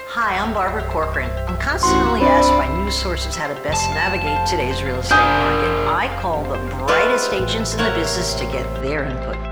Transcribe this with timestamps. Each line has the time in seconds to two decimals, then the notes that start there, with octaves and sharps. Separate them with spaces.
1.83 A1 F#4 C6
2.20 C4 D4 C5 D5 B5
3.74 A5
5.11 D4 A#4 G#5 D#6 G6
6.88 G#3 A3 B3 F4 B4
7.78 C3 A#3 C#5 F#5